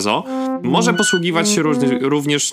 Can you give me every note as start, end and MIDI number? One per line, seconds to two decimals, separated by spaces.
0.24 0.55 60
0.58 0.94 53
0.95 1.17 90
1.31 1.54 56
1.62 1.96 59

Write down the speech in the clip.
ZO, może posługiwać się również